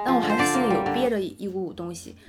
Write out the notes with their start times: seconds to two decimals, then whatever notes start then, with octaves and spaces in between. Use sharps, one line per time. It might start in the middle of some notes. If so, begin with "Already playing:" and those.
Already playing: G#3
0.08 F3
0.23 D3
0.29 C5
0.39 D3 D5
0.54 A#3
0.70 G3
0.86 D3